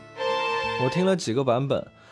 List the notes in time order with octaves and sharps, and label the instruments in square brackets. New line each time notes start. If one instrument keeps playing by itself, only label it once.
[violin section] A#4 C5 A5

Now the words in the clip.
我听了几个版本，